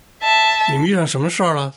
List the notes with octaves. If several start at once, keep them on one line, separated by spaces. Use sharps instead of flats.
E5 A5